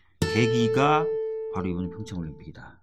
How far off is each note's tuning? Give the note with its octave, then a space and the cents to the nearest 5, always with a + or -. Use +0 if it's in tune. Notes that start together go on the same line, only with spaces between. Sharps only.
A4 +5